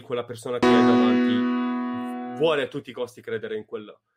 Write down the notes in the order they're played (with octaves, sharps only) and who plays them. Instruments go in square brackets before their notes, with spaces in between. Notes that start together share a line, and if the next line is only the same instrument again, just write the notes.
[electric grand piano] B3 E4 F#4